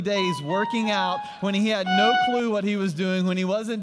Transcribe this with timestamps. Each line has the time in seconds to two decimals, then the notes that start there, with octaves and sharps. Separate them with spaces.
0.16 B5
0.50 A#5
0.84 G#5
1.87 F#5